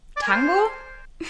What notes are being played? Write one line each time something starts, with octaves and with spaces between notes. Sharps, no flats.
D5
G#5
A#4
C5